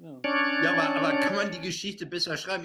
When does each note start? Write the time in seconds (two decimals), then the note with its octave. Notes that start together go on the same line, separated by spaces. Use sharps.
0.24 C#4 D4 C#5 D5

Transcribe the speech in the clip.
Ja. Ja, aber, aber kann man die Geschichte besser schreiben?